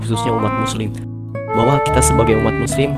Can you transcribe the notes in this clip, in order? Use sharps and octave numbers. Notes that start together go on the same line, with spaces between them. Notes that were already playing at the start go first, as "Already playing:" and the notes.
A#3
C4
A4
G4